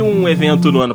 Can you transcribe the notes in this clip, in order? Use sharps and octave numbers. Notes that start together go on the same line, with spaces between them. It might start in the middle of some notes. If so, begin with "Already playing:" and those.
Already playing: C3
F3
F3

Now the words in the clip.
um evento no ano